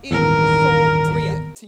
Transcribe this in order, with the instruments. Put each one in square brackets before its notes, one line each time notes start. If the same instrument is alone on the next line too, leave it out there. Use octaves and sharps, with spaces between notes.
[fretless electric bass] D#1 G#1 E2 [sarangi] A#4